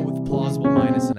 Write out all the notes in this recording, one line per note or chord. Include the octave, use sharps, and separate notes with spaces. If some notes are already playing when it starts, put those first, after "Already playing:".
Already playing: C3 E3 G3
C#3 E3 G#3
C#4
B2 G#3 C4